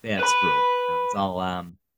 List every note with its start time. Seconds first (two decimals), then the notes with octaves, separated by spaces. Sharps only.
0.20 B4 B5